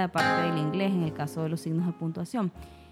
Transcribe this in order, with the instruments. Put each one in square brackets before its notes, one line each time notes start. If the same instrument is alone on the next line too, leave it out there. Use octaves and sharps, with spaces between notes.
[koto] G#3 C4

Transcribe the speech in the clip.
de parte del inglés en el caso de los signos de puntuación.